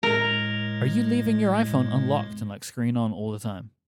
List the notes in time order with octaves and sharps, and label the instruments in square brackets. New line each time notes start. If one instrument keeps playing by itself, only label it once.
[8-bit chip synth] A2 G#3 [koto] A#4